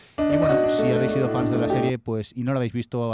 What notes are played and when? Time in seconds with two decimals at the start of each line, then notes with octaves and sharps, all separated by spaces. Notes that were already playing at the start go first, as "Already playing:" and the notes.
0.18 D4 D#5
0.30 D4 D5
0.42 D#5
0.49 F#4
0.64 D4
0.78 A3
0.93 A3
1.08 A3
1.24 A2
1.39 D4
1.53 A3
1.70 G4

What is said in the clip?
Y bueno, si habéis sido fans de la serie pues y no lo habéis visto,